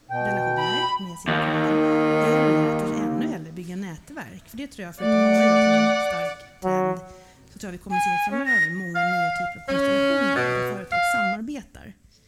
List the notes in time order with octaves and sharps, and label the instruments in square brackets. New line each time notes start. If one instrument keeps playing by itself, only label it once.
[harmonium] B2 G5
[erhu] B5
[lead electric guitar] D#2 [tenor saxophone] D#3
[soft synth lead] A3 [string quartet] D5 F#5 D6
[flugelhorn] F#3
[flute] G#5
C#4
A#6
[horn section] F5
C#4
B2
F5